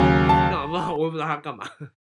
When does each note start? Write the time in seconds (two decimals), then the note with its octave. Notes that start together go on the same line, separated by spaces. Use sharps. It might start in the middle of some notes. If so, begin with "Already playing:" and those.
Already playing: D#2 C#3 F#3 G#5
0.29 A5